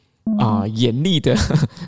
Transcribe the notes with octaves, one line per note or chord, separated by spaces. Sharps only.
A3
G#3
A3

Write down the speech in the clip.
啊严厉的。